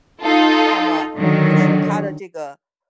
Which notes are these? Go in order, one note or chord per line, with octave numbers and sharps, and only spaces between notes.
D#4 F4 A4
D3 D#3 F#3